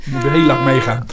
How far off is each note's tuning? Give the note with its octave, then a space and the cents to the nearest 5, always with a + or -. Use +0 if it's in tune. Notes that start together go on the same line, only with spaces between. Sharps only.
F4 -30